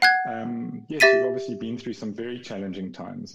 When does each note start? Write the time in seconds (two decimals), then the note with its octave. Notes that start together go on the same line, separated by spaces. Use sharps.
0.02 F#5 F#6 G#6
1.00 G4 E5 A6 B6 D#7